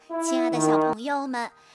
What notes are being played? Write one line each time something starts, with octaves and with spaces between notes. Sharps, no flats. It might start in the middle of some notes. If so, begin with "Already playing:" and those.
E4
D#3